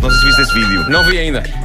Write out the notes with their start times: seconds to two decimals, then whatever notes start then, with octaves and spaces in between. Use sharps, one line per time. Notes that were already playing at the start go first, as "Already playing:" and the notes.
0.08 F6
0.48 F6
0.90 F#6